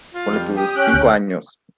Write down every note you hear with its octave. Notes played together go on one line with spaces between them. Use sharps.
F4
F2 F3 G3
G4 D#6
C#4 G5 F#6
D2